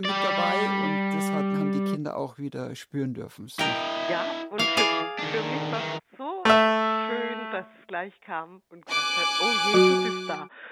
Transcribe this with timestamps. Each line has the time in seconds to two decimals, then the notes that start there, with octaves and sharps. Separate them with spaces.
0.05 G3 D5
3.59 E4 A#4 D#5 G5
4.59 E3 F5
4.77 G#4 D5 F5
5.19 D#3 D4
5.74 D#3 E3
6.45 A3 E5
8.90 G#5 D6 F#6
9.74 F#3 F#4